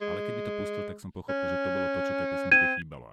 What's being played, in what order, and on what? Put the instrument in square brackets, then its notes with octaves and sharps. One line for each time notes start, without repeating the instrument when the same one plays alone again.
[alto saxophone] G#3
C#4
[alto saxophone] C4 [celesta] G#6 D#7